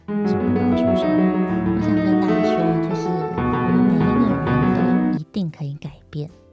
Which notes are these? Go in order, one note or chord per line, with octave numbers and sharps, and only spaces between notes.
G#3
F#3
B3
B3
E4
F#3
D#4
F#3
F#3
A2
A2
D#4
D#4
F#4
A3
F#4
E3
E3
A4
F#4
A4
B2
B2
B3
G#3
B2
C#4
B2
B2
F#3
B3
D#4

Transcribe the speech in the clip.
你想跟大家说什么？我想跟大家说，就是我们每一个人都一定可以改变，